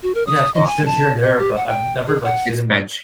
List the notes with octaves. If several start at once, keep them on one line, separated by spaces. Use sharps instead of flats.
F#4
A#4
D#6
D#5
G#5
A5
D#5
G4
F#5
G5
G#4
F#5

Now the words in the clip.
Yeah, it's been here and there, but I've never like seen it's him like- bench